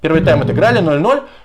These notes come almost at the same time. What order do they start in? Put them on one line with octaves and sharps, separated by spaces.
F3 F#3 C#3 A#2